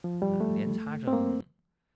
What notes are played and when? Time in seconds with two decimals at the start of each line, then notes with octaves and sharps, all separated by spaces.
0.04 F3
0.22 G3
0.41 A3
1.08 C4
1.13 A#3